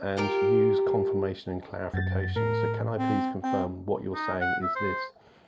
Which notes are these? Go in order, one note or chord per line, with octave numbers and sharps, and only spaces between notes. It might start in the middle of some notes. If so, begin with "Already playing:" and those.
F4 G4 A#4
F#2 A6
A2 A#4
C4
C4 G5
D#4
F#5
E5
C5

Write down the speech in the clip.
and use confirmation and clarification. So, can I please confirm what you're saying is this?